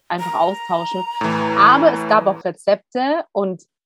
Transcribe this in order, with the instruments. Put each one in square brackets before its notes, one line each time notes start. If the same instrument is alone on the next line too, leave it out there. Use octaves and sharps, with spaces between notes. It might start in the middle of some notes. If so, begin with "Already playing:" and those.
[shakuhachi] A#5
[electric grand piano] A2 E3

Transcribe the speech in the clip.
einfach austauschen. Aber es gab auch Rezepte und